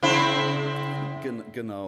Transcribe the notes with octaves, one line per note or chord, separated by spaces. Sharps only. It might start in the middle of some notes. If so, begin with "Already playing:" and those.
C#3 C4 E4